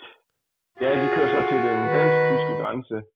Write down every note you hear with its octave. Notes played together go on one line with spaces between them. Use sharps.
F4 F#4 G#4
D#3 B4